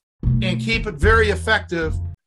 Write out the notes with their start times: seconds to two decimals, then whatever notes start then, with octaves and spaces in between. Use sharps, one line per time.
0.23 B2 A3
0.73 D3
1.02 E2
1.82 F2 C#3